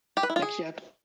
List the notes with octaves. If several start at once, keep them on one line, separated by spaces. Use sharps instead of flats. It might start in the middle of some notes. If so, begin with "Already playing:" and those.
G4
B4
E4
F4
G#4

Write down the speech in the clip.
Backyard